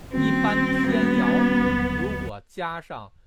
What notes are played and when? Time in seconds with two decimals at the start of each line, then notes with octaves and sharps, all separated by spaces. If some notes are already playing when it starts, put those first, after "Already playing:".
0.12 D#3 G3 A#3 C4 C#4 F#4
0.88 D#3 G3 A#3 B3 C#4 F#4
1.64 D#2 D3 F#3